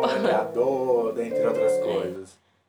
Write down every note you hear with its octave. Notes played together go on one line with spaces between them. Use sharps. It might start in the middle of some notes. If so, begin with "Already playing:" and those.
Already playing: C3 A#4
E3
F2
F2
D3 C5
B4
C5
F#3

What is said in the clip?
maquiador, dentre outras coisas.